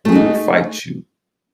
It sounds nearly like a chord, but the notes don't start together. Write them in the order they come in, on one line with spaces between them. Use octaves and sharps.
A3 G#4 F#4 D#4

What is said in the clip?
We will fight you.